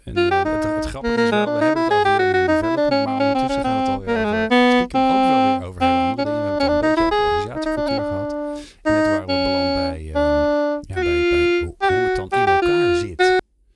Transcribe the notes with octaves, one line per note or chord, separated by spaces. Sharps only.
F4
G4
D#4
A#3
A#3
G#3
D4
D#4
E4
G#4
G4
F#4
F#4
D#4
E4
D4
C#4
C4
C#4
C4
C#4
C4
A#3
A3
G#3
A3
B3
C4
C4
C#4
D4
C#4
D4
D#4
E4
G#4
D#4
D#4
D4
C#4
D4
D#4
C#4
D4
F#4
F4
G4
F#4
G4
G4
F4
F#4